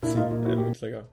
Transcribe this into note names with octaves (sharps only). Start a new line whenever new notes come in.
A#2 D4 E4
D#4 F4
A#2
E4 F#4
G4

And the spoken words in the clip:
Sim, é muito legal.